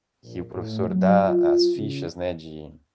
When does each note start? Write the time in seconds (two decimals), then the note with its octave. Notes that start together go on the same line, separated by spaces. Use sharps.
0.23 A#1
0.54 A2
0.88 F#3
1.27 F4
1.77 C#3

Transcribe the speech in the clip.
que o professor dá as fichas, né, de